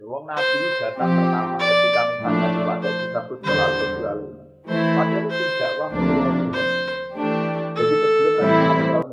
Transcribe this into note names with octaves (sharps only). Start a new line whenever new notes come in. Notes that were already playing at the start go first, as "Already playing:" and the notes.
C5
F3 C4 G4
D5
A2 F3 A3 D4
C5
E2 D3 G3 C5
E3 A3 E4 C5
C5
D2 C3 F3 A#3 D4
C5
E3 A3 D4 G4
A4
A2 E3 G3 C4 E4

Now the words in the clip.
Wong Nabi datang pertama ketika misalnya di wadah disebut tol al badru alaina. Padahal sing dakwah mau terima. Jadi sebelum Nabi Muhammad rawuh